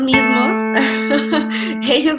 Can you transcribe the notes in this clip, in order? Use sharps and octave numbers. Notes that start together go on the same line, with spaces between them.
A3 A4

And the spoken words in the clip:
mismos, ellos